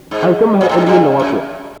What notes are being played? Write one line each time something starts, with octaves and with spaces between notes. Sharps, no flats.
G#2
A#2
A2
G#2
G2
F#2